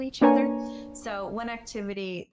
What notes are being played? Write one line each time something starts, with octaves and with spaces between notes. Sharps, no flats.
A#3 D4 B4 C#5 G#5 A#5